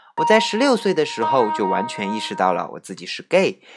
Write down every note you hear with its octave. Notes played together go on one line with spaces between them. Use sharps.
A#5
D#4